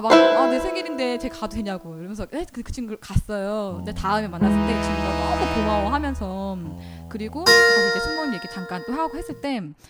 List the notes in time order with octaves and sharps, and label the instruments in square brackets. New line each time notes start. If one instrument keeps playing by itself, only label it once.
[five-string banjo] E4 B4 C5
[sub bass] D2 [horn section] E3 D#4 [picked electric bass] G#3
[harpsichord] F4 A#4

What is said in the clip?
막아내 생일인데 제가 가도 되냐고 이러면서 에? 그, 그 친구를 갔어요. 근데 어. 다음에 만났을 때이 친구가 너무 고마워하면서 어. 그리고 다시 이제 순모임 얘기 잠깐 또 하고 했을 때